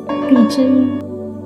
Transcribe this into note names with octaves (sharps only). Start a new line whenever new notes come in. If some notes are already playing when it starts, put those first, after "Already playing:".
D4 C#5
D5
C#5
D4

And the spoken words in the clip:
必知阴；